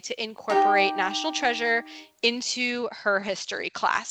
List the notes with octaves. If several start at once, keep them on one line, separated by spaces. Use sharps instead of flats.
D#4 G4 G5